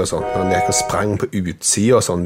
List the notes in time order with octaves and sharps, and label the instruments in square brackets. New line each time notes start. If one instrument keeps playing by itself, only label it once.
[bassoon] D#4 [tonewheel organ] G4 B4 [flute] F#5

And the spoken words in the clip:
og sånt. Han gikk og sprang på utsida og sånn.